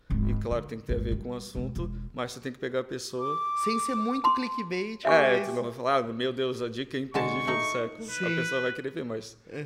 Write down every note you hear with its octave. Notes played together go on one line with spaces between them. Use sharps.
D1 G#1
D3
G#1 E2
G3
E1 B2
E1
D6
A5 C6
G4 E5 G#5 C#6
D3 G#3 A5 C#6
A3 D#4
B4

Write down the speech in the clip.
E claro, tem que ter a ver com o assunto, mas tu tem que pegar a pessoa. Sem ser muito clickbait. É, mas... tu não vai falar, ah, meu Deus, a dica é imperdível do século. Sim. A pessoa vai querer ver, mas uhum.